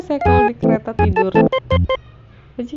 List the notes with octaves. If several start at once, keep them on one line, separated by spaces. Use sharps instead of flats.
F5
F2 G#4 G#5
E3 A3 C4
F2 G#4 G#5
A4 A5
E3 A3 C4 A4 A5
C5 C6
F2 C5 C6
C5 C6